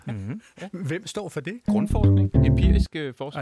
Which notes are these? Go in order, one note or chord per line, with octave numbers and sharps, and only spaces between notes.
G#3
D1
G2
C#2 A2 C3
F#1 C2 E3